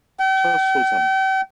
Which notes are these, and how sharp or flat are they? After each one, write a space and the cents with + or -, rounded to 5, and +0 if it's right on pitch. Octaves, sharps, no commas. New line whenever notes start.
G5 -40